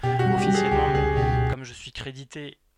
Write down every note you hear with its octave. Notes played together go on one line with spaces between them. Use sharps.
B2 G4
F#4
G3
G4
G3
G#4
C#2 G4
C#2 G#4
B2 G4